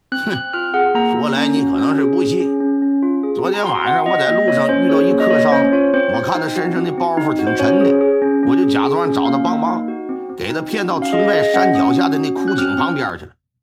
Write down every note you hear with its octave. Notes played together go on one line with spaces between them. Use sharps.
C4 F#6
C4 F#6
F4 F6
G#4 F#5
A#3 A#5
A#3
C#4
F#4
C#4
G#4
G#4
C#4
C#4
C#4
F4
G#4
C4
A#5
F#4 C6
F#4 F#5
C4 D#5
A#3 D#5
A#3 C#5
C#4 C5
G#4 C#5
A#3
D#5
A#3 C#5
C#4 C5
F4 C#5
C4 C5
C4
D#4
F#4
C4
C4
D#4
F#4
C5
C#4 C#5
G#4
G#4
C#4
C#4
G#4
G#4
C#4
A#3 F5
A#3
D#4
F#4
C4
C4
D#4
F#4
C#4
F5
G#4 D#5
G#4 D#5
C#4 F#5
C#4 D#6
F#4
F#4
C#4
F#6
C4 F6
C4